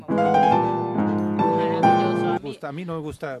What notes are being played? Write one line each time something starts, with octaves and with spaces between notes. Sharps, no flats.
A2 E3 G#3
F5
F#5
G5
G#5
A#2 G3 A5
G#2 F3 G#3
A2 E3 G3 A5
A#2 F3 G#3 G5